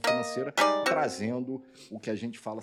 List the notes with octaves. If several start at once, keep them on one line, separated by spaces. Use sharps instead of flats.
A#3 D#5
G3 G#3 D#4 D5
C4 F#4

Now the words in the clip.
financeira, trazendo o que a gente fala